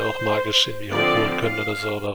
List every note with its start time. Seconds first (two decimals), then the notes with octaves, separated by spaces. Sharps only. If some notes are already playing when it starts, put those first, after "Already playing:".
Already playing: C5
0.91 D3 F3 C4 D5
1.43 F5